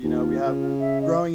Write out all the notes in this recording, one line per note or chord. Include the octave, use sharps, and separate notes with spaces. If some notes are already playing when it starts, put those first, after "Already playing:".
D#2 F4
C#3
E5
D#5